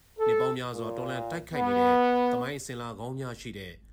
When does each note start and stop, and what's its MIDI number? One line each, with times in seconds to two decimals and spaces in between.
0.19 0.52 69
0.72 1.40 46
1.54 2.44 59